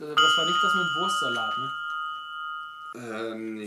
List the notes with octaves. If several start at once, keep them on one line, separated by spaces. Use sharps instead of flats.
D#6 F6 F#7